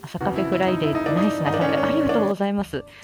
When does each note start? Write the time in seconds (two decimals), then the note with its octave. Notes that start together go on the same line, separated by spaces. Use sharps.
0.21 F2 C#3 E3 F#4
0.36 E4
0.52 E4
0.68 D#4
0.84 E4
0.95 D#4
1.06 D4
1.17 D#4
1.46 G#2 D#4
1.50 D#3 D4
1.61 C#4
1.69 D4
1.78 C#4
2.09 D4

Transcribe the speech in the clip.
朝カフェフライデーってナイスなタイトル。ありがとうございます。